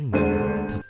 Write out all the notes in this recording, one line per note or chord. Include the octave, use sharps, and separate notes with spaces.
E1 D2 D3 C5 D#7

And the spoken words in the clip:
ngữ, thật